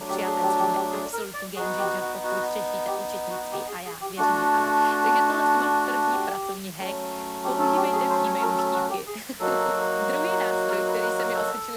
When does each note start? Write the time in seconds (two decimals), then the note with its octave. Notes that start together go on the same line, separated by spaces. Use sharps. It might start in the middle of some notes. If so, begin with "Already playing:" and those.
Already playing: F#3 A3 D4
0.09 G4
0.25 G#4
0.42 G4
0.59 G4
0.75 G4
0.90 G#4
1.13 A#4
1.34 D5
1.56 B3 D#4 F#4 G#4
1.78 G4
2.00 F#4
2.23 F#4
2.87 G4
3.30 F#4
3.51 G4
3.68 G#4
3.85 G#4
4.01 G4
4.17 A3 D4 F#4
6.12 G4
6.78 F#3 A3 C#4
7.44 G4
7.60 A4
7.77 G4
7.92 G#4
8.09 C5
8.26 C#5
8.41 A#4
8.58 A4
8.74 F#4
8.90 G4
9.06 G#4
9.39 F#3 A#3 D#4 F#4 A4
10.69 A#4
10.86 B4
11.02 B4
11.18 A#4
11.35 A4